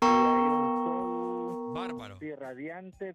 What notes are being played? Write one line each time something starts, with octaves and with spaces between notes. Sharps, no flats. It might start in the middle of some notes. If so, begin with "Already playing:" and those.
B3 A#4 G5 A#5 C#6